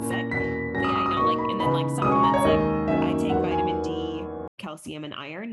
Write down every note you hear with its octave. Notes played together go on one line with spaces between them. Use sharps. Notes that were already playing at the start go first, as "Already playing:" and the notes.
Already playing: A#2 A#3 C#4 E4
A#6
E2 B2 A#3 C#4 E4 B6
G#2 F#3 C#4 A#6
D#6
D#6
D#6
B2 A#3 D#4 C#6
B5
C#3 E3 B3 D#4 B5
B2 G#3 C#4 D#6
C#6
A#5
C#5
D#2 D#3 G#3 D#5
F#2 D#3 A#3 C#4 E5
E2 D#3 F#3 F#5
G#5